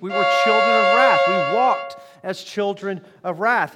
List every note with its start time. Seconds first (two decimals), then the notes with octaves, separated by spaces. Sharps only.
0.12 C#5 F5